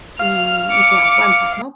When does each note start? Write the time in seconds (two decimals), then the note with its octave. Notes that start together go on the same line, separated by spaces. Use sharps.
0.19 F5 F6
0.71 D6 C#7